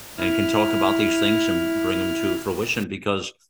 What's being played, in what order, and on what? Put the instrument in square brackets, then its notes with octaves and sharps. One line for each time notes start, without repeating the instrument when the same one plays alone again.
[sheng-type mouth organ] E4 F6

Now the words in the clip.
and can talk about these things and bring them to fruition because